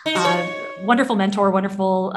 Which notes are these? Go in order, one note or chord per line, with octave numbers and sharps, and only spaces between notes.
D#4
F#4
C#5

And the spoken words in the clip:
Uh, wonderful mentor, wonderful